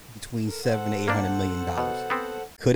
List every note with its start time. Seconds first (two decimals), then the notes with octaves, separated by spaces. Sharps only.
0.47 A4 A#4
0.64 A4 C5 F#5
1.08 A#3 D4
1.78 B2
2.10 B3 C4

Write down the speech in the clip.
between seven to eight hundred million dollars. Could